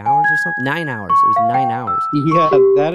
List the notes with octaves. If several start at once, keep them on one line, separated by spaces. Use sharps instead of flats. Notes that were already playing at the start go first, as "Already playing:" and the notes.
G#5
G#6
C#6
F5
G5
E6
C#6
G4